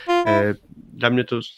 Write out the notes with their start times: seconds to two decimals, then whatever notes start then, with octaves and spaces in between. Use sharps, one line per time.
0.09 F4
0.26 E4